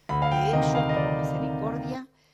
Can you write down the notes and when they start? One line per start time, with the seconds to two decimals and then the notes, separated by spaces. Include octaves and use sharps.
0.09 D2 B5
0.22 F5
0.32 G5
0.53 C3 D#3 D#5
0.75 F5
0.89 D#5
0.96 D2 D5
1.40 C3 D#3